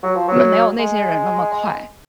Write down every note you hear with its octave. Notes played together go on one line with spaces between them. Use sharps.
F#3
F3
F#3
G#3